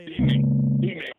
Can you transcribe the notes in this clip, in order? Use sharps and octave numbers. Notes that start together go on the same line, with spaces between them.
C#3 G#3 A#3 B3